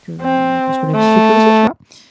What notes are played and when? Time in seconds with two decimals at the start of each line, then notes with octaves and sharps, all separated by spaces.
0.21 C4
0.95 A3